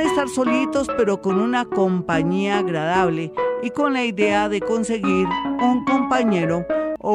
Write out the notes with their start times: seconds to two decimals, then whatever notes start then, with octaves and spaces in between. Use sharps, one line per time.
0.05 F#4 B5
0.46 D#4 C#6
0.89 C#5 E6
1.29 F#4 D#6
1.72 F#4
2.13 C#4
2.54 F#4
2.96 F#4
3.37 B4 B5
3.79 B4
4.21 D#4
4.62 B4
5.04 C#4 D#6
5.25 A#5
5.31 B5
5.45 C#4
5.59 B5
5.87 C#4 C#6
6.15 E5
6.28 G#4
6.43 C#5
6.70 D#4 D#5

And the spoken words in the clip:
a estar solitos pero con una compañía agradable y con la idea de conseguir un compañero o